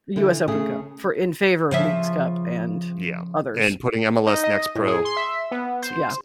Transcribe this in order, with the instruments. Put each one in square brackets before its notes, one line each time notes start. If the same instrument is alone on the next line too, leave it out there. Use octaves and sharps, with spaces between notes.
[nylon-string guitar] D3 E3
C#3 A3 G#4
[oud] C#3 F3 E5
[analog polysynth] D#4
D#5
A2
G#4
C6
E5
B3
C5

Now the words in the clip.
U.S. Open Cup for in favor of Leagues Cup and Yeah, others. and putting MLS Next Pro teams Yeah.